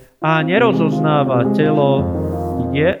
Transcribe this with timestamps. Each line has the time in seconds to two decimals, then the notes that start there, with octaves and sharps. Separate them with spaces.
0.22 F4
0.39 C4
0.57 C3
0.74 G#3
0.92 F4
1.09 C4
1.27 C3
1.45 G#3
1.63 F4
1.80 C4
1.98 F2
2.15 D#3
2.32 F4
2.51 C4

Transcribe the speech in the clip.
a nerozoznáva telo, je